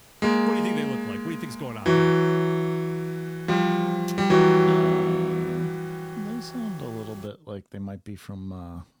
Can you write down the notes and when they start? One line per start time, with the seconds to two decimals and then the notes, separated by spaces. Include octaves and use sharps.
0.22 G#3 A#3
1.86 E3 F#3
3.48 F3 G3
4.18 G3
4.30 E3 F#3